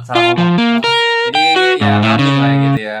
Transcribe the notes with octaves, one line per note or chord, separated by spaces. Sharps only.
F4
F3
A#3
A#4
G5
F#4
G#2
A2
C#3